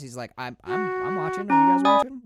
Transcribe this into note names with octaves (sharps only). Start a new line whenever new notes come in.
F#4
C#4 A#5
D5 G#5 B5 D#6